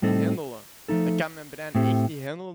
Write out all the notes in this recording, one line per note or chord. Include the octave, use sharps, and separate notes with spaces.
A2 G3 C4 D#4 A4
F3 A3 D#4 A4
A2 A3 C4 G4